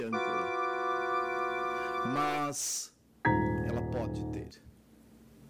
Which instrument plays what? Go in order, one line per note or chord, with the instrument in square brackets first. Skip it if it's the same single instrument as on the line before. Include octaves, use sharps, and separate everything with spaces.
[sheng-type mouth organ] F4 F#4 B4 [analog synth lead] D6
[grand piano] D#1 G#2 A#5 G#6 B6